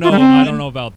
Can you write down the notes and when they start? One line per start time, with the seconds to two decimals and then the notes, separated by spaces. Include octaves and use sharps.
0.04 F4
0.11 G3
0.19 C4